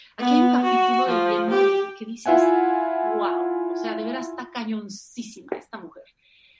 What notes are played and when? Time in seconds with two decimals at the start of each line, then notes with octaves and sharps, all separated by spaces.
0.20 B3
0.63 F#4
1.08 F3
1.50 G4
2.26 E4 F4 E5 F#5 G#5